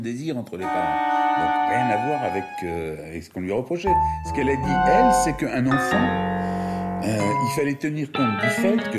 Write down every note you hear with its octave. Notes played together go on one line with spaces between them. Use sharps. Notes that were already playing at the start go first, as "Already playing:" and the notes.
D4 D#4 F#5
G#5
D#2 A5
E2
G1 F#3 C5 F#5
C4 F#4 D#6 A6
F#1 A4 G5 G#6 A#6 F7
C#3 B5 C7
A4 G5 E6
G#3 E5
A#3
G#3 C#5